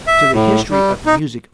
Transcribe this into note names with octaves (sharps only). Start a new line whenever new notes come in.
E5
A2
G3
D#4